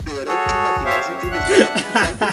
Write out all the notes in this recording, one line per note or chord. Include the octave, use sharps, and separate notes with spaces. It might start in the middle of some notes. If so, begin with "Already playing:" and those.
F#4 G#4 A4 C#5
G4 C5 C#5 E5 F5
F#2
C#5
D4 E5 F#5 F#6
G#3 B4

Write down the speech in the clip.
de verdad, ¿qué imaginación tienes para pensar